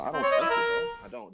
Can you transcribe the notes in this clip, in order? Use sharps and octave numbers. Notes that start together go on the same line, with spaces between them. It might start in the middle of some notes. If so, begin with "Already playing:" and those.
C4
C#5
D#5
E4
A#4